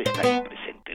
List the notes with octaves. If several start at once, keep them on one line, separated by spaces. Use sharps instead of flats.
C5
D4
B3